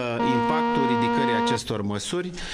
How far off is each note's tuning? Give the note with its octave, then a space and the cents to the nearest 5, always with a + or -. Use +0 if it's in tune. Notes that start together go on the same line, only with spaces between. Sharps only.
A#3 +15